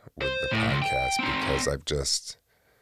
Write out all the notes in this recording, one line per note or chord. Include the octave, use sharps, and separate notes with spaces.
C5
A2
C#2
G5
C4 D#4